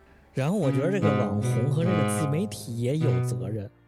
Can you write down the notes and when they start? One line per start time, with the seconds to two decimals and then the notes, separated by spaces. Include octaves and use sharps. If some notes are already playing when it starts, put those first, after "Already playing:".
0.63 C#3
1.02 G#2
1.42 B2
1.82 G#2
3.01 B2